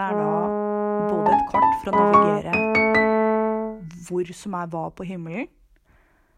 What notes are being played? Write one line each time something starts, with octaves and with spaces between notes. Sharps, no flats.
G#3
A5
G#5
B5
A5
G#3 B5
C#6
A3 D#7
C#7
B6